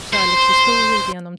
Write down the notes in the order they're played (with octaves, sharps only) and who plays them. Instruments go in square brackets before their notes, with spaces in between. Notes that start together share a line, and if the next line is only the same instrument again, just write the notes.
[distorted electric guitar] C5